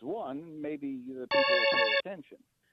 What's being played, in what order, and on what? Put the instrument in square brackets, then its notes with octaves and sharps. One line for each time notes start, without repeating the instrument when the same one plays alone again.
[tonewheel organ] C#5 A5